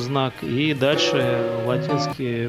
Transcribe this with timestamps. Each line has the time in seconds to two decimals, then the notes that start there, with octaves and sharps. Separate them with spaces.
0.92 F#3 D#4 F4 B4
1.71 D#3
1.89 D4 F5